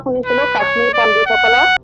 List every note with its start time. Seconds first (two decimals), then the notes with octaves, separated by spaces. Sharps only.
0.25 B4
0.59 C#5
0.93 D5
1.26 F#5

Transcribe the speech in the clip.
শুনিছিলো কাশ্মীৰ পণ্ডিতসকলৰ।